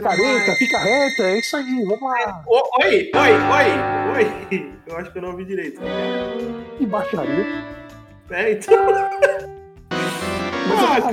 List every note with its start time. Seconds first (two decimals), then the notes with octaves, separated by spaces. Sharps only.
0.11 A#6 C7
3.13 G#1 D4 F#4 G5 E6 F6
5.78 F#3 B3 G4 B4 D#5
6.29 A#3
6.90 C#5
7.20 D4 E4
8.68 G4
9.91 E3 F#3 B3 C4 D#4 F#4
10.21 F2 G3 D5 E5 C6
10.39 F3 G3 C4 D4 E4
10.52 B3 C#4 F4 A#4 C#5
10.77 A#3 D#4 F4 F#5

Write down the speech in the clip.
mais. pica reta, é isso aí, vamos lá. Ô, Oi, oi, oi, oi. Eu acho que eu não ouvi direito. O que que é? Que baixaria. É, então. Mas Ah, é carnaval,